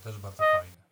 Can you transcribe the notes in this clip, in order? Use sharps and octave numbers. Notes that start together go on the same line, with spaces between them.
D#5